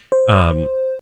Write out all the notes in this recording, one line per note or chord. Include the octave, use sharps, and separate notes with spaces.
C5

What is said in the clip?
um